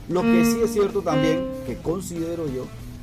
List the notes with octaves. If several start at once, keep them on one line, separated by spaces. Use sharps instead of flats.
A#3
C4